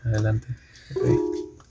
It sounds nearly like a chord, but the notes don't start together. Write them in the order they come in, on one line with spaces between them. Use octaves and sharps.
F#4 G#4 D#4 F4